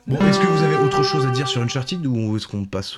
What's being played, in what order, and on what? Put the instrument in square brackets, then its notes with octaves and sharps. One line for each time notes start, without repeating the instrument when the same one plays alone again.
[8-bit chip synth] G3 [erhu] G4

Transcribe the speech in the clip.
Bon, est-ce que vous avez autre chose à dire sur Uncharted ou est-ce qu'on passe